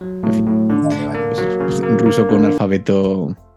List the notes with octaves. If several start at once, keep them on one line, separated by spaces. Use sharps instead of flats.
F#3
A2
A2
D3
D4
A#3
F#3
C#3
A#3
A#3
D3